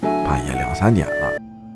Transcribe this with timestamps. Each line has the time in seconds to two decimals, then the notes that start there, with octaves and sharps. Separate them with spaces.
0.03 D3 F#3 A3 E4 G#5
0.53 F#5
1.05 D5